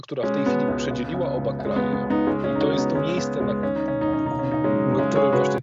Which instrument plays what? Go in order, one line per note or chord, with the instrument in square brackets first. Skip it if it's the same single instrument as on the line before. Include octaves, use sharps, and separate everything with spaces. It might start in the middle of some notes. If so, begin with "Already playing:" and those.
[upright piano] B2 G#3 C#4
B2 B3
C#2 B3
C#3
C#3
C#2
C#3
G#3
B3
C#3
B3
C#2
B3 D#4
C#3 G#3 C#4
G#3 C#4
C#3
D#4
C#4 F#4
C#2
B3 D#4
C#3 G#3 C#4
C#3 B3
C#2 G#3
D#3 C#4
D#4
D#3 C#4
D#4
D#2
C#4
C#3 D#4
C#4
C#3 D#4
G#3 C#4
F#2
D#4
C#3 G#3 C#4
G#4 C#5
C#3
F#4 B4